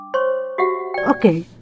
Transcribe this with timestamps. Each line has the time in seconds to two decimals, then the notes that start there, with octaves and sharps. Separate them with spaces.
0.14 C5 C#5 C6 C#6
0.58 F#4 G4 E5 F#5
0.94 D5 G5